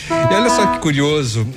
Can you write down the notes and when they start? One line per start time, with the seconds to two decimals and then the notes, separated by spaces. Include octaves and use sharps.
0.11 E4
0.47 B3 E4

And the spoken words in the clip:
E olha só que curioso,